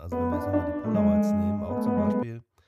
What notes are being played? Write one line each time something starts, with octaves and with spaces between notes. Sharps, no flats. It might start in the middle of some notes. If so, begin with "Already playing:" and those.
B3
D4
D4
A3
G#3
B3
A3
B3
G#3
B3